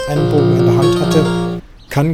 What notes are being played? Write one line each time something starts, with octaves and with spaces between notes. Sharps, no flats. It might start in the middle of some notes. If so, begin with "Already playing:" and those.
Already playing: C5
A#1
A#1
A#1
F3 C#5
D#5
A#1
C#5
A#3